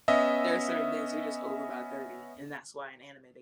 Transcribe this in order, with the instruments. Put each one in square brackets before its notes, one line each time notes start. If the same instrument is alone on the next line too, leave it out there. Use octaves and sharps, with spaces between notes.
[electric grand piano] B3 C#4 D#5 E5